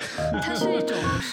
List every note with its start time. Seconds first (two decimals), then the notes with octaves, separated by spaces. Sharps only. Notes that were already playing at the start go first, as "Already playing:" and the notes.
0.18 D#2 D#5 F5
0.34 D#4 G#5 F#6
0.61 A#3 C4 D#4 F4 A#4
1.01 C2 F2 A#2 C4 C#6 F#6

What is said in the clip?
它是一种